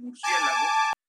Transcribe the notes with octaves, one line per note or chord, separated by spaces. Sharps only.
G#5 A5 D6